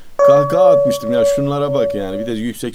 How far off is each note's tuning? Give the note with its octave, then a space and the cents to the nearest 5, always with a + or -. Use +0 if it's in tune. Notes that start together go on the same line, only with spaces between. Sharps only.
C#5 +35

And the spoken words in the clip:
kahkaha atmıştım ya şunlara bak yani bir de yüksek